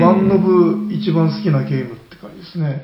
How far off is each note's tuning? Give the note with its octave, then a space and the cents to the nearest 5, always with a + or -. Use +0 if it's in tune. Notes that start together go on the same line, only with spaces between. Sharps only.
G#3 +20